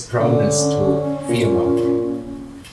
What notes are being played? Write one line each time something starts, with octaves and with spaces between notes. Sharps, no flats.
D3 C#4
A#2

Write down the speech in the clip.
proneness to fear?